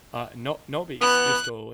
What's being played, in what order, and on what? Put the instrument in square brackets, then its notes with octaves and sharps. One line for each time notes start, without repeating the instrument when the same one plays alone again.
[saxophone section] E3 B3 [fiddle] F#6